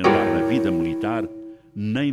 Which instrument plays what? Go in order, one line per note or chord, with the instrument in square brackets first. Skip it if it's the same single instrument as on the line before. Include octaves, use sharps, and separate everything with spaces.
[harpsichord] G2 F#4 D6 [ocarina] E4 [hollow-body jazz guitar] A#4 C#5 G5